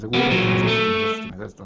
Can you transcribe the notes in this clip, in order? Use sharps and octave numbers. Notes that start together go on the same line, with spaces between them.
A#3 B3
A#2 F#3
A3